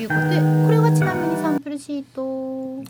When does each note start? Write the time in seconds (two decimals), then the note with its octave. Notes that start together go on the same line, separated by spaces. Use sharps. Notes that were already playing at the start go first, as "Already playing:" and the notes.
0.10 D#3 G#3 B3 G5
1.01 E3 G3 B3 D#4 F#5